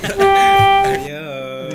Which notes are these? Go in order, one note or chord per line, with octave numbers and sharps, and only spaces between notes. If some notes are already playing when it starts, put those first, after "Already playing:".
G4